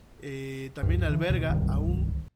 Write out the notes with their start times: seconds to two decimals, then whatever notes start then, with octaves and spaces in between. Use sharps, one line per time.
0.83 D2 G2
1.09 D3 E3
1.30 D#2 B2
1.49 D1 C2 G2 D#3